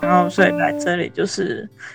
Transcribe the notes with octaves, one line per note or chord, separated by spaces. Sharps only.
D4
D4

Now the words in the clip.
然后所以来这里就是，